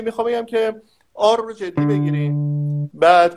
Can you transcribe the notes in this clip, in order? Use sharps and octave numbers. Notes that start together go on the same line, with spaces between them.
D3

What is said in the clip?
می‌خوام بگم که R رو جدی بگیرین. بعد